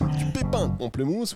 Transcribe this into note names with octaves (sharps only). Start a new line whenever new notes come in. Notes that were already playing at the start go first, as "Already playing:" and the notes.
F1 D3 C4
F#1 B2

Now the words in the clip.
du pépin de pamplemousse